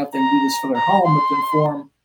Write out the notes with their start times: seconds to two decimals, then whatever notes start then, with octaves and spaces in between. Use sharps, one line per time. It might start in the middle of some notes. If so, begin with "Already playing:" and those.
0.16 A#5
0.76 A#5
1.06 C6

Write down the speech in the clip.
out they can do this for their home, but to inform